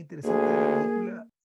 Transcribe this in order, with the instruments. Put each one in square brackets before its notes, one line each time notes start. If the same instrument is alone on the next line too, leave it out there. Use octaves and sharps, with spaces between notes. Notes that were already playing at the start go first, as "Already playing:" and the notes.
[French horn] D2 [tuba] A#3 [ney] G#4